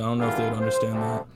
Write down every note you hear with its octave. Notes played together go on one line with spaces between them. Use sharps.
D3 E3 G3 F4 G#4 A#4
C5
D2 C3 A3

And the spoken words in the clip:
I don't know if they would understand that.